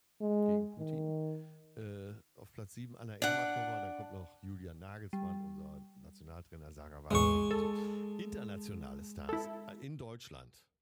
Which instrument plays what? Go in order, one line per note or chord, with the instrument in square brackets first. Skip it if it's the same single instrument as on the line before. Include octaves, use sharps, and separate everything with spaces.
[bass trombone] G#3
D#3
[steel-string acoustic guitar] D4 F#5
[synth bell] G3
[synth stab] B1 E2 A2 [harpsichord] G#3 C#6
[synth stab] A4
E4 A4